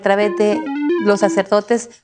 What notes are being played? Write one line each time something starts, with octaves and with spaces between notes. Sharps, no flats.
F4
D#4
C#4
D4
F4
E4
E4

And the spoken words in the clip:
través de los sacerdotes